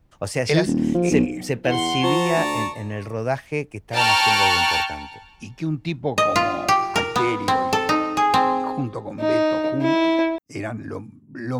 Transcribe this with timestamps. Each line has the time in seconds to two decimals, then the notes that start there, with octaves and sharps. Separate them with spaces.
0.67 D#1
0.95 F3
1.11 B1
1.64 E2 F#5 C6
2.04 F3 A5 A#5 C#6
2.36 D2 D5
3.94 G5 A5 A#5 C#6 F6 F#6
6.18 D#5
6.36 F4
6.68 G4
6.96 A#4
7.16 B3
7.48 C4
7.73 A4
7.89 D#4
8.17 G#4
8.34 C4
9.20 D#4
9.81 E4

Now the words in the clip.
O sea, ya Él, se, eh, se percibía en, en el rodaje que estaban haciendo algo importante. y que un tipo como Alterio y, y junto con Beto juntos eran lo, lo